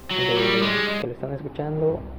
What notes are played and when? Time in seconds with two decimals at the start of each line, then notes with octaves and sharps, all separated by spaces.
0.11 F#3
0.36 G3
0.62 G#3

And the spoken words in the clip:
de que lo están escuchando,